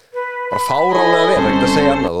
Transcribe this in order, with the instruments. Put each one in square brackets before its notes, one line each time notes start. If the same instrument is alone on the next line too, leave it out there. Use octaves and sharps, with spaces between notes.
[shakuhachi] B4
B5
[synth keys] E4 A4 C#5 [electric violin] D#5 G#5
[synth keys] G1 G3 C4 [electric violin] C#4 C5 [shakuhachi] A4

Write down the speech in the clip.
bara fáránlega vel, það er ekki að segja annað.